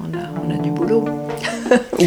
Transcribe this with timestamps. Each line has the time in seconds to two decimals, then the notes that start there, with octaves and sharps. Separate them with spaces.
0.13 F4
0.24 D3
0.36 E3
0.59 E3
0.82 A#3
1.06 D4
1.29 A#3
1.52 A#3